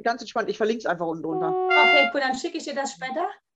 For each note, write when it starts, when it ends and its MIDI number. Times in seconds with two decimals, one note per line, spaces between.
1.32 2.00 66
1.70 2.07 77